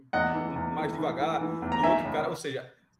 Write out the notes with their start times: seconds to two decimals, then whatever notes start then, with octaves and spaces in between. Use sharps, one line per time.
0.13 E2 D#5 F#5
0.35 E3
0.56 E2
0.77 E3
0.98 E3
1.20 E3
1.41 E3
1.62 E2
1.72 A#5
1.83 D#4 E5 G#5
2.05 C#2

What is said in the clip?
um, mais devagar e outro cara, ou seja,